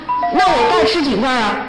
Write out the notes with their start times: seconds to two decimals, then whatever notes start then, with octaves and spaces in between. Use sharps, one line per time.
0.09 B5
0.23 F5
0.36 F#5
0.48 A#5
0.60 A5
0.73 A4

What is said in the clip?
那我该吃几片啊？